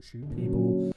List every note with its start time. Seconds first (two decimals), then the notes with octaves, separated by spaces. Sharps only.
0.23 D3
0.30 A#2
0.38 F#3
0.45 C#4